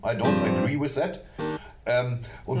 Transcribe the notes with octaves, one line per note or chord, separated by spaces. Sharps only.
G2 F3 C4 G4
D#3 A#3 D4 G4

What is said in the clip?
I don't agree with that. Ähm, und Mhm.